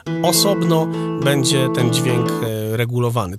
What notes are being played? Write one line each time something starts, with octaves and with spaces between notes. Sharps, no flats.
E3 B4
C5
A3
B4
E3
A3
E3
A3
E3 D4
A3 B3
D4